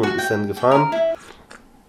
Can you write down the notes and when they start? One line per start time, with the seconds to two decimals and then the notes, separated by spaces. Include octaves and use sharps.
0.03 F#4
0.18 G5
0.57 G5
0.71 A#4
0.92 E4